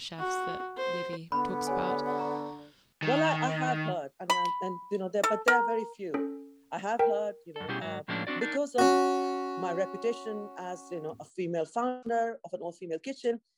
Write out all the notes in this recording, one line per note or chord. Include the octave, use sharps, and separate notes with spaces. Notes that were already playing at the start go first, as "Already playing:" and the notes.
F#4
C5
D3 B3 B5
G4 C#5 G#5
A#5 C#6
D#3
B5
A4
A#4
C#4 A4
A#4 G5
F#2 A4
B2 G3 C#4 E4 G4 G#4
G#2 F#3
A2 F3 G#3 A#3 C#4 D4
C4 D4 F#4 D5
D4 D#4 A#4
C#4 F#4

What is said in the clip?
chefs that Livy talks about? Well, I, I have heard, and I, and you know, there, but there are very few. I have heard, you know, uh, because of my reputation as you know a female founder of an all-female kitchen,